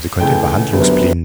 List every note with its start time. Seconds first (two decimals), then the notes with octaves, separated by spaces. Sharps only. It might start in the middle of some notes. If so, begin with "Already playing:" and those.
0.20 C#2 C#3 E3 A3 G5
0.72 F#1 F#2 D3 G3 B3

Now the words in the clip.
Sie könnte in Behandlungsplänen